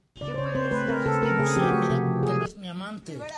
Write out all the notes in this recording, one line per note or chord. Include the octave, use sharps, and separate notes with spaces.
C#3 D5
C5
C#3 C#5
C4 C5
A3 B4
C4 A#4
C#3 A4
A3 A#4
C#3 G#4
F3 G4
F#4
A3 G4
C3
F3
C3 G#4